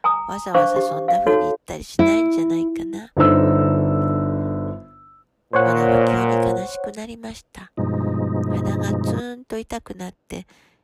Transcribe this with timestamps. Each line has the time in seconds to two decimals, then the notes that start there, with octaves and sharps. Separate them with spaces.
0.04 G#5 A#5 D#6
0.54 D4 C5 F5 C#6 D6
0.76 G4
1.08 F5
1.27 D#4 F#4 A4 C#5
1.99 E4
3.17 G1 D3 D#4 C5 E6
5.53 A#2 C5 C#5 F#5
7.77 G2 B2 F3 G#3 D#4